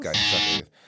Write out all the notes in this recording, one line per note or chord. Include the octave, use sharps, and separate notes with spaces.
G#2